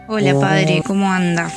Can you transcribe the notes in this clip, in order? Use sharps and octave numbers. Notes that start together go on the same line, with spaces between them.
C#3
D#3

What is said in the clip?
Hola padre, ¿cómo anda?